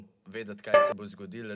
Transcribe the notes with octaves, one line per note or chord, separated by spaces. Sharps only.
D5